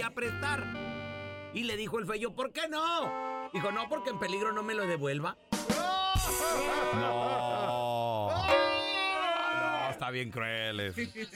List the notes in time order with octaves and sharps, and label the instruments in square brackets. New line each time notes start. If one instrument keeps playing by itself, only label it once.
[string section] G1 A#2 G4 [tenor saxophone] F4
[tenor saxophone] D4
[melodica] C4 A4
G#5 B5 C#6
G3
A#5 C#6
[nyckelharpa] F#4 B4
[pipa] D#4 F4 C#5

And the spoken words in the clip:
a prestar. Y le dijo el feo, ¿por qué no? Dijo, no, porque en peligro no me lo devuelva. No. No, está bien cruel. eso.